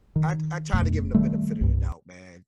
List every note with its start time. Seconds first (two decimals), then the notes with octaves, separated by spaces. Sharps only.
0.16 D#3
0.73 D#1 F2 B2 A3
1.15 D#3 G3 A3
1.61 C2 G2